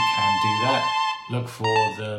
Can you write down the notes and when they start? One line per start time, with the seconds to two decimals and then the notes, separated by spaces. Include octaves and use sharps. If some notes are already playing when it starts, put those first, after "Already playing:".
Already playing: A5 C6
1.64 A#5
1.76 A5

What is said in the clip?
can do that. Look for the